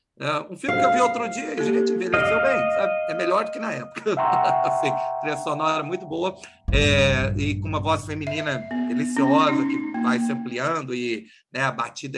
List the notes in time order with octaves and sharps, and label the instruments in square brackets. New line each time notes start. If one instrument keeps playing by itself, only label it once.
[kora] F5
[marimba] A#3 G4 A4
[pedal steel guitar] D#5 F5
[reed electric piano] E5 F#5 G5 A#5 C6 C#6
[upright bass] A#1 G2
[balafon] E5
B3
C#4
D#4
A#3